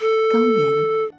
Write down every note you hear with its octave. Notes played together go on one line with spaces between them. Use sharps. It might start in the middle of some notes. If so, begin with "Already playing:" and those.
A4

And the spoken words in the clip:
高原，